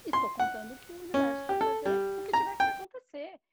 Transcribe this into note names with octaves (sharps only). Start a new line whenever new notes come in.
C6
F#5
C#4
G4
A4
G3
A#5
G5